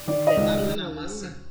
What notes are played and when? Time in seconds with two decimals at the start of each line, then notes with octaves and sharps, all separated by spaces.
0.07 D#3 D5
0.27 D#5
0.37 C#2